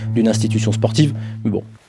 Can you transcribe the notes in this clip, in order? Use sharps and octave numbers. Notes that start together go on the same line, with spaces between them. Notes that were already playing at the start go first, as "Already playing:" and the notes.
Already playing: A2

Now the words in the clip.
d'une institution sportive. Mais bon,